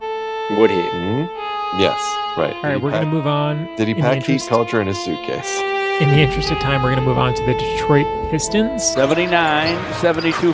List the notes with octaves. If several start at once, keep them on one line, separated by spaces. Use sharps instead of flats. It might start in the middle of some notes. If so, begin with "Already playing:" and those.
Already playing: A4
G#4
F4
D#4
E4
F4
F4
G4
G#4
A4
E4
D#4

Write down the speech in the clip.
would he Mhm. yes right All right, Did he we're going to move on. did he in the pack heat culture in his suitcase In the interest of time, we're going to move on to the Detroit Pistons. 79, 72